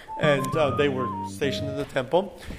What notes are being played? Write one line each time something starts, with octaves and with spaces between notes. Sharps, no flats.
A5
D3 F#3 D6
C6
C3 D#3 D6
G2
F#2 A2 D#6
G2
C6
A#5
G2 D#5
F#2 A2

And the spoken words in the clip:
and uh, they were stationed in the temple.